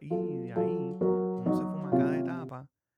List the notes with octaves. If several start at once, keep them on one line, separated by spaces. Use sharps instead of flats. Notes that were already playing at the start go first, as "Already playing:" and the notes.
F#3 F4 A4
F#3 F4 A4
F#3 F#4 A#4
F#3 D#4 F#4
C3 C#4 F4